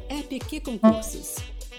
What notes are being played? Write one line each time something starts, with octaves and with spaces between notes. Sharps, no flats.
A3